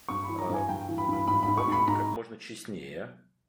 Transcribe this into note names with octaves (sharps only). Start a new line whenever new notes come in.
G2 C#6
B5
E3
A#5
G2 G#5
G2 G5
E3
B5
G2 B5
G#2 B5
G#2 B5
C#6
G#2 B5
G#2 A#5